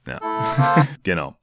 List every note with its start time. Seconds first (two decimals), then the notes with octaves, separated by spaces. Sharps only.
0.21 A3 E4 A4
0.57 A#3 F4 A4 C5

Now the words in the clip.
Ja, ja. genau.